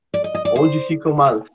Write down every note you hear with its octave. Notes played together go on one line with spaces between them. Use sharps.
D5
D#5
D#5
D5
C5